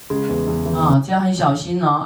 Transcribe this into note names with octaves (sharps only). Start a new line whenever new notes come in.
C#3 G#3
E2
E2
E3